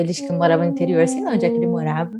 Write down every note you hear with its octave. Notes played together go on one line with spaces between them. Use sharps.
C#4
C4
A#3